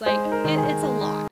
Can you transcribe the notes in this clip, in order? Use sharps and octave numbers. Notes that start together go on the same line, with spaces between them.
G#3 G#4 C5
D#4
A#4
D#3
G#4
D#3
G#3
D#4